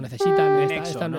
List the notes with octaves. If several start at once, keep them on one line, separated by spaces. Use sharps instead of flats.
G4